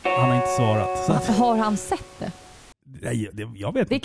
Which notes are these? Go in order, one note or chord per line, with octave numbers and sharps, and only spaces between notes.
F#4 C#5